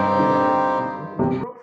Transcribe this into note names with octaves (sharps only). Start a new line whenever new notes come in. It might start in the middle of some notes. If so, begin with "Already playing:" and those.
Already playing: G2 C4 D#4 G4 C5
D3
C3